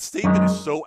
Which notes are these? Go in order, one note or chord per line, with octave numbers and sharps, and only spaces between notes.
F#2 D#3 G#3